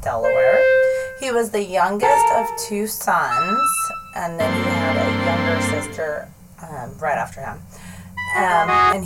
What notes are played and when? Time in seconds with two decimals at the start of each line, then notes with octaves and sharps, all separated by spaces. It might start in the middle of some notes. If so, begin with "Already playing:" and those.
0.21 C5
2.03 A4 A#4
3.31 E6
4.40 G2 A#3 C4 D4 A4 C6
8.17 B5
8.35 F#4
8.49 G#3 C6
8.68 F#4 G#4 D#5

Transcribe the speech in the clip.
Delaware. He was the youngest of two sons, and then he had a younger sister um, right after him. Um, and